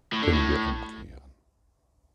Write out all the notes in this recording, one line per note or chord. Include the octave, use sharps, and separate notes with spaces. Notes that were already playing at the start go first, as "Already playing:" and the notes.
A2
D3
A2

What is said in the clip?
können wir umkehren